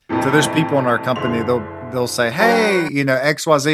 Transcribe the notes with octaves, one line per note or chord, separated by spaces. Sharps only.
F2 A2 C3 E3
F#1 D3 E4 C6 F7
F#3 D4 B4 C#5 G5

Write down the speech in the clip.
So there's people in our company they'll they'll say, "Hey, you know X Y Z,